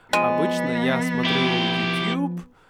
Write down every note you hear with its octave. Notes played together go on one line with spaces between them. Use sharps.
F3 G#3 B3
E4 G4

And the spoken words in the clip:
обычно я смотрю YouTube